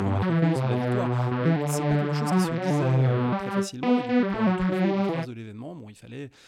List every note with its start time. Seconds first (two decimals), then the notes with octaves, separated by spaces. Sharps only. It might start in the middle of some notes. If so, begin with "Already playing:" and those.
Already playing: G2
0.22 F#3
0.30 E3
0.42 E3
0.55 C3
0.68 B2
1.31 B2
1.45 E3
1.56 D3
2.32 F#3
2.45 E3
2.58 F#3
2.70 D3
2.82 C3
3.07 B2
3.32 G3
3.83 B3
4.09 B3
4.23 G3
4.33 A3
4.47 F#3
4.59 F#3
4.72 F#3
4.84 G3
5.09 E3